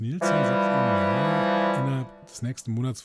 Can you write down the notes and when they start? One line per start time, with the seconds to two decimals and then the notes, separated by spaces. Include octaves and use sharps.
0.22 E3 F3 G3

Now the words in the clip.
Nilsson sagt ihm, ja, innerhalb des nächsten Monats